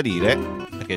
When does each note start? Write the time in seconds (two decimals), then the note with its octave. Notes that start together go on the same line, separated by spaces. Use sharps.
0.20 C3 G3 F4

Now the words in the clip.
dire, perché